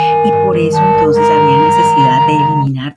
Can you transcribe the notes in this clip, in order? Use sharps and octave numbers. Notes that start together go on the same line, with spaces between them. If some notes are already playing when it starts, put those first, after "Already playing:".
Already playing: D#3 G#5
G2
G2
G#3
D#3 A5
G2
G#3 A#5
G2
F#2
G#3
C#3
F#2
G#3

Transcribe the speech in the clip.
y por eso entonces había necesidad de eliminar